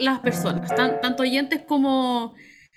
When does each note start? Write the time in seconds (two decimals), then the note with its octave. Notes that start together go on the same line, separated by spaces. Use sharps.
0.24 D#3 F3 B3
0.69 A4 C#5 F5 F#5